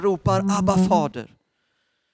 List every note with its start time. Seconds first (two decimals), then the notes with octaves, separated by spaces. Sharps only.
0.25 A#2
0.39 G3
0.54 F#3
0.74 F#3
0.87 G#3